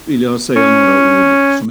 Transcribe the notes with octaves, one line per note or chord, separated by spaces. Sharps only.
C#4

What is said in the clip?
vill jag säga några ord som